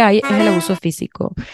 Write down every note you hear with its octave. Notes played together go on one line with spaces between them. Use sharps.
C#4
C4
E4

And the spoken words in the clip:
hay es el abuso físico.